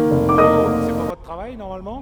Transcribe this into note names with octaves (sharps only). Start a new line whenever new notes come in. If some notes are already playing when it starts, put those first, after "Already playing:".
Already playing: D#3 A#3
F1
D6
A#3 D#5 D#6
A#3